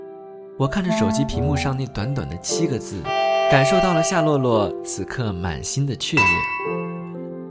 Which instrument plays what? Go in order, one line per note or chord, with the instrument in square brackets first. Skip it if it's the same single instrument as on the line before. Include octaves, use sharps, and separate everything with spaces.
[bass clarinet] A3
E2
[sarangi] G4 [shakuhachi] E5
[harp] B5 C#6 [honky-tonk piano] E7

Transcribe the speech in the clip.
我看着手机屏幕上那短短的七个字，感受到了夏洛洛此刻满心的雀跃。